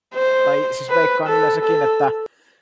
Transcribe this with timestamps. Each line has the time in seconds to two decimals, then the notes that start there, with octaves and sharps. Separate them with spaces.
0.15 C5
0.90 B4
1.28 A4
1.65 A4